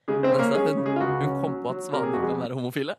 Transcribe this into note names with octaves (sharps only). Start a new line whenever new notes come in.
C#3 G#3 G#4
C4 C5
C#4
A#3 A#4
G#3 C#4 G#4
C#3
G#3 G#4
F4
C#2 F#4
C#4
F#3
F#3
C3 A#4
G#4
F2 F#4
G#3 G#4